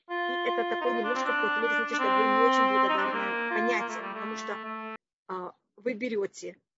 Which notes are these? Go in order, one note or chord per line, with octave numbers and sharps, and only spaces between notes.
F4
F4
D#4
F4
D4
C4
D4
D4
D4
C4
D#4
D4
C4
A#3
F4
A#3
A3
G3
A3
A3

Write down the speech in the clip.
и это такое немножко в какой-то мере, знаете, что я говорю, не очень благодарное понятие, потому что а, вы берете,